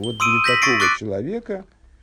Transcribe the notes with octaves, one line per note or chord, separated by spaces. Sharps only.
G7
C6 D#6 E6 D7 D#7
G6 A#6 B6 F#7
C#6 A6 A#6 C7 D7
C#6 D6 F#6 A6 C7 D7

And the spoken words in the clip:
Вот для такого человека